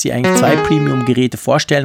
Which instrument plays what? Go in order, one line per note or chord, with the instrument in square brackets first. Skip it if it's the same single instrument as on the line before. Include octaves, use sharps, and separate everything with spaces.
[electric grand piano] F#3
B3
D#3
G#4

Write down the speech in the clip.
sie eigentlich zwei Premium-Geräte vorstellen,